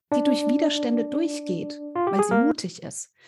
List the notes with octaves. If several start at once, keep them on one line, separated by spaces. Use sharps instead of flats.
D4 D5
F4
G4
G#4
A#3 A#4